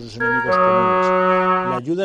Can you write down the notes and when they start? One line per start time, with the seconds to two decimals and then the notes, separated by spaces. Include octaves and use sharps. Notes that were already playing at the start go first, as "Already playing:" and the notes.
0.20 A#4 G#6
0.48 F#3 C#5 D#6